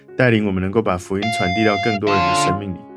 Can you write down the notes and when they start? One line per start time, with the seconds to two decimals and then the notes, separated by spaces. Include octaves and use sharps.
1.23 F5
2.08 D3 F4 A5